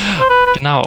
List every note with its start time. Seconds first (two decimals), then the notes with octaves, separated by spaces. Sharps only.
0.20 C5
0.30 B4
0.46 B4